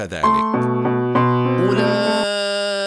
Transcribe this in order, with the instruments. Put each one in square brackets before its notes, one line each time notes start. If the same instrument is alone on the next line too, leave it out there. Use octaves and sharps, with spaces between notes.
[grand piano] A3 C6
B2
B2
B2 C6
C4
A3
A3